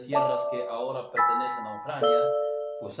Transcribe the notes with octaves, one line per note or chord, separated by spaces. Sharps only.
D5 E5 A5 D6
G#5 B5 E6 A6 B6
A4 D5 F5 E6 G7